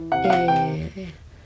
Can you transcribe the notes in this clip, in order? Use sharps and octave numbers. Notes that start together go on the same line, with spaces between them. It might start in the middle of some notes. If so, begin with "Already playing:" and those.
Already playing: E3
C3 F#5
F5
F#5
C3 G5